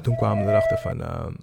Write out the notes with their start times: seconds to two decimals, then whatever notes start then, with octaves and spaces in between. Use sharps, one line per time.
0.10 E5
0.19 F5
0.28 E5
0.37 D#5
0.46 E5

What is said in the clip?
toen kwamen we erachter van, eh,